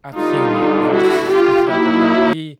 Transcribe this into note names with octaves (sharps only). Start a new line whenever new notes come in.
D3 G3 B3 D4 D#4 F4
E4 F#4
F4 G4
F#3 A#3 D#4 E4